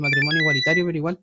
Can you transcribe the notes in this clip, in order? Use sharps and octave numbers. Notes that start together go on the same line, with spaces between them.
D7
A6
D7
G#6
B6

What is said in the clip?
matrimonio igualitario, pero igual